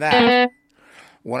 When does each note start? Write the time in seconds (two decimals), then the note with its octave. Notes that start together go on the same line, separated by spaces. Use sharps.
0.12 B3
0.19 A#3
0.27 B3